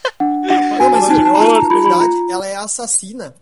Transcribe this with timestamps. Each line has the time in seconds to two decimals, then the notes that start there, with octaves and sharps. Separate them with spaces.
0.20 D4 F#5
0.50 D4 F#5
0.80 F#4 G#5
0.95 A5
1.10 D#4 A5
1.25 A5
1.35 A#5
1.40 F4 A5
1.56 A#5
1.70 F4 B5
1.86 B5
2.01 F4 A#5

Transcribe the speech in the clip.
Não, mas eu acho que na verdade ela é assassina.